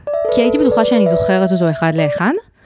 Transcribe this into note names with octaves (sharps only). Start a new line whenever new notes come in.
D5
E5
A4
B4
A4
B4
D5
D5
B4
E5
D5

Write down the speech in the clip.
כי הייתי בטוחה שאני זוכרת אותו אחד לאחד,